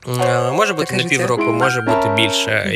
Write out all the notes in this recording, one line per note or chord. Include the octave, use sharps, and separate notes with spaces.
C5 C#5 F#5
G#3 E4 C6 D7
F#5 F6 G6
C#4 A#4 E5 A5 B5